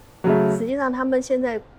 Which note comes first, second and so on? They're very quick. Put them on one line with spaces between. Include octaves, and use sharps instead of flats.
F#3 C#3 A3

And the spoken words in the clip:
实际上他们现在